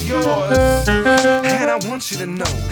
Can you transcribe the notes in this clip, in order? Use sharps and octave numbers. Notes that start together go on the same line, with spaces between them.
D#4
D4
C4
G#3
C4
C4
C4
D4